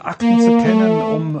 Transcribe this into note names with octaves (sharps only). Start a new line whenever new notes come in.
A#3
A3